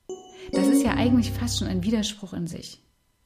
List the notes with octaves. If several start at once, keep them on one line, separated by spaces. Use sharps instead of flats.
F#4
C#4 F#4 A#4 C5 C#5
C2 G2